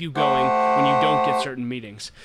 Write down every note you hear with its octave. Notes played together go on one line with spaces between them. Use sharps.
A3 G4 C5 F#5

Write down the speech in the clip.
you going when you don't get certain meetings.